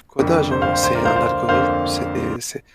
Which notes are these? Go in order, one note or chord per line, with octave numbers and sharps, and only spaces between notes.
F2 D3 G3 A#3
C5
C5 F5
C5
D2 D3 G3 C5
A#4 D5
C5 F5
C5 F5
F2 D3 A#3 C5 F5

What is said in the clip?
codage, hein. c'est un algorithme, c'est des,